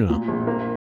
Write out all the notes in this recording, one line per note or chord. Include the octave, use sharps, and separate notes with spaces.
A#2
A#1
A#3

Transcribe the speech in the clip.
Là.